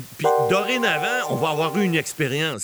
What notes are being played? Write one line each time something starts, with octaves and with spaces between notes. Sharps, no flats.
G4 A#4 D5 F#5 G5 C6